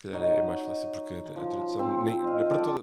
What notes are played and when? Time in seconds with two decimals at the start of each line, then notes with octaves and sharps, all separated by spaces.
0.13 D#4 F#4 C#5 D#5
1.36 F3
1.79 C4
2.24 D#5 F5
2.50 F3 A4 D5 D6